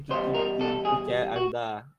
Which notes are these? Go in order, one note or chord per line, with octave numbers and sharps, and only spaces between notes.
E2 B2 G3 C5
A#4
A4
G#4
F#4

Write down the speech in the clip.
que, que, que, e quer ajudar,